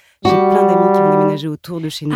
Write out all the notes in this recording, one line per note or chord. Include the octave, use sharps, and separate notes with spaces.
G3 F#4 G4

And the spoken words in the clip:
j'ai plein d'amis qui ont déménagé autour de chez nous.